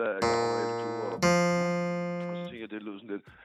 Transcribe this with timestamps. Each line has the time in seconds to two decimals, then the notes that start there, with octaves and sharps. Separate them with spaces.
0.22 A#2
1.23 F3